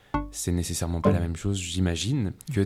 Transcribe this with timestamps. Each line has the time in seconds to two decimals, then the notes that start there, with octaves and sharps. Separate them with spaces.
0.14 G1 D4 C#6
1.04 G2 D3 G3 C6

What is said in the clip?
c'est nécessairement pas la même chose, j'imagine, que mhm.